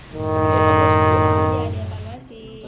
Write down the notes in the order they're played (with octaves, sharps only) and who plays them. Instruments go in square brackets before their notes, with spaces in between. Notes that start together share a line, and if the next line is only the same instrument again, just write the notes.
[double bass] F#2 A2 [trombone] D#3